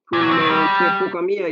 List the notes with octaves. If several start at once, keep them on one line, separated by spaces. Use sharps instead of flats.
A#2
F#3
C4
D#3
G3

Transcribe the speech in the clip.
kunne øh, programmere